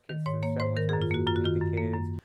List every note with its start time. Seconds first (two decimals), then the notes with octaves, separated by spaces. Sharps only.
0.09 D#3
0.26 G#2 C#5
0.43 A#3 C#5
0.60 G#2 C5
0.77 D#3 A#4
0.89 F#2 G#4
1.02 F4
1.11 A#3 F#4
1.27 F#2 F4
1.36 F#4
1.44 D#3 F4
1.61 F#2
1.77 A#3
1.94 F#2